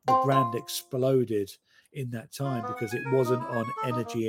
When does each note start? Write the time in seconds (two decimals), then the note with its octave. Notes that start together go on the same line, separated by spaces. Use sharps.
0.08 C4
0.32 F4
2.44 F4
2.63 B3
2.76 F#5
2.91 G#5
3.05 A#4
3.25 D#4
3.39 E4
3.52 C#5
3.63 C#6
3.77 A4
3.90 D#4
4.05 A#3